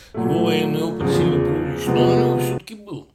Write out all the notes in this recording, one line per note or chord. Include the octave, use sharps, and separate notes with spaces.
A#2 F#3 A3
E2 C#3 F3
C3 F3 G#3 B3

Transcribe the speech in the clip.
его военный опыт сильно преувеличен. Но он у него все-таки был.